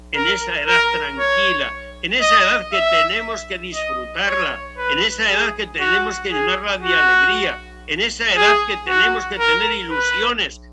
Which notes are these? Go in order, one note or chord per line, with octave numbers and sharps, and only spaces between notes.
A#4
A#4
C#5
D#5
E5
D#5
C#5
B4
G#4
F#4
G#4
F#4
G#4
F#4
A#4
B4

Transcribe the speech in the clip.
en esa edad tranquila, en esa edad que tenemos que disfrutarla, en esa edad que tenemos que llenarla de alegría, en esa edad que tenemos que tener ilusiones,